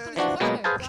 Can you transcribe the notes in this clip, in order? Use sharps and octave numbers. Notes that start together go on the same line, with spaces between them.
E3 F3 D4 F#4
B2 F#3 G#3 A#3 B3 B4
G#4 B4 C5 F5 G#5 A5